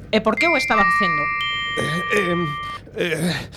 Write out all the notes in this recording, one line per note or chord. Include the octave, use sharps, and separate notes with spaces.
C7 D7
D6 A#6
G7